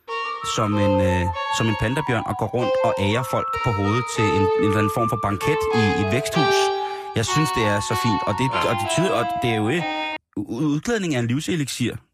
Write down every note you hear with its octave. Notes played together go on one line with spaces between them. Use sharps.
A#4 C#6
D6
E6
D#6
C5 A5
C#5
A#5
B5
F#5
G5
F#5
G5
C5 G5
A5
A#5
A#5
C#6
E6
A#4
A#4 D#6
A4 D#6
D#6
D#6
D6
A4 C#6
C6
G#4 F#5
E5
G4 G#5
F#4 A#5
A5
F#4
A#5
F4 A5
G5
E4 F#5
F5
F5
F#5
G5
D#4 G5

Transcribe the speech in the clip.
som en, øh, som en pandabjørn og går rundt og ærer folk på hovedet til en, en eller anden form for banket i et væksthus. Jeg synes, det er så fint, og det, ja. Og det, tyder, og det er jo ikke... Udklædning er en livseliksir.